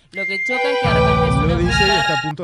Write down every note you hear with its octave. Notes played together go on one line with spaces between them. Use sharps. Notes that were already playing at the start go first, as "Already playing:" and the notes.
C7
B4 G5
A1 D2 C3 D6
G#5 F6 G#6 A#6